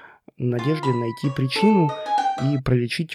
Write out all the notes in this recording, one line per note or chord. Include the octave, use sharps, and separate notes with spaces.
F4
B5
C#5
A4
D#5
G#5
G5
E5